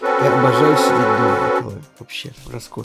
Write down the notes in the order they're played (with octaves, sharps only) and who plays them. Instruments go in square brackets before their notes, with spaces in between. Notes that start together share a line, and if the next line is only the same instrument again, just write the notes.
[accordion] C4 C#4 F#4 A4 B4